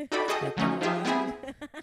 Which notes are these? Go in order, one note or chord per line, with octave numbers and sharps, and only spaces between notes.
D#4 F#4 A4 D5 G5 B5
F#4 G#4 A4 D#5 G5 D#6
D3 F#3 A3 C#4 D#4
F3 D#4 F4 G4 G#4 E5
B3 C4 E4 G#4 E5 G#5